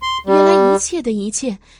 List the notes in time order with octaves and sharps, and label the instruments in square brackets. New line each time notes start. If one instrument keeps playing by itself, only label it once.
[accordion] C6
G3